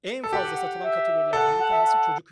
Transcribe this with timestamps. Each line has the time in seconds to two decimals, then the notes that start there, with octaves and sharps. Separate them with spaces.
0.24 A4
0.32 G4 F#5
0.82 E5
1.33 A4 F#5
1.59 F#5
1.71 E5
1.83 F#5